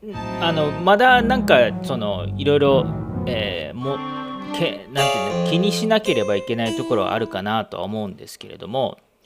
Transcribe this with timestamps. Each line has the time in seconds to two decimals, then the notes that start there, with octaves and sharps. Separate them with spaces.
0.14 A#1 A2 F#3 G#3 C4 D#4 E4 A5
1.07 C2 G#2 E3 F3 G3 G#3
1.64 F3 F#3
2.08 G1
2.62 G1 C2 A2 D#3 E3 F#3
3.05 F1 F#2 F3 B3
3.81 D3 C4 D4 C#6
4.36 G3 D4
4.97 G#4 C#5 D5 E5 F5
5.30 F2
6.06 C5
6.66 E4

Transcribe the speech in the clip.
あのまだなんかそのいろいろ、えー、もけなんていうの気にしなければいけないところはあるかなとは思うんですけれども